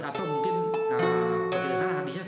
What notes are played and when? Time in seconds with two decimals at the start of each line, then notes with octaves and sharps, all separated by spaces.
0.15 A4
0.74 A5
0.99 F3 F#4
1.52 F#3